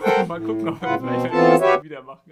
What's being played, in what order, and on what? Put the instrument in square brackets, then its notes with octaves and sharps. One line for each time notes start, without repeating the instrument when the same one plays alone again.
[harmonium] A4 A#4 C5 F#5 G5
A2
A2 C#3 E4 F4 B4 F#5
B2 C4
E3 B3 C4 F4 A4 A5
F#4 G4 B4 C#5 E5